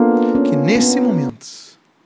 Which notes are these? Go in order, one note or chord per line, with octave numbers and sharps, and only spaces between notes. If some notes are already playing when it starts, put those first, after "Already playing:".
Already playing: A#3 B3 D4 F4 A4
C#4
B3